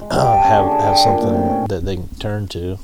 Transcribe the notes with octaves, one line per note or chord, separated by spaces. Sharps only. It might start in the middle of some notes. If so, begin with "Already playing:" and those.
G#3
G4
A5
C#4
D3
G#4
G5
A#2
A2
C3
C#4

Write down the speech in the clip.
have have something that they can turn to.